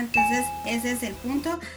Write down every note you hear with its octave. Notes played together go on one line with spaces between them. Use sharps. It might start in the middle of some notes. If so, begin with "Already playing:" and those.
G#5 E7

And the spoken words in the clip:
Entonces ese es el punto